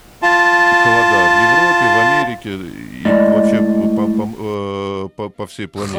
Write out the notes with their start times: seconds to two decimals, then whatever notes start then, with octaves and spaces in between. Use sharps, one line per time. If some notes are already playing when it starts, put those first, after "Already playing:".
0.22 F4 A5
3.05 A2 G#3 D5 D#5